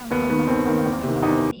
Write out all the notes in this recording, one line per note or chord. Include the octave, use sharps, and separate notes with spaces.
D#2 B3
D#3 B3
D#2 C4
D#3
E2
C3 D#3
E2 D#4